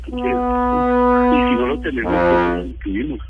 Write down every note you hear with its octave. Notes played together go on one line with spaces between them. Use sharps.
B3
F2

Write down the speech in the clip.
que quieras. ¿sí? Y si no lo tenemos, pues lo incluimos,